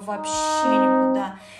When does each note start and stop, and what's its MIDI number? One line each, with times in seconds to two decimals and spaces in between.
0.14 1.36 63
0.65 1.20 60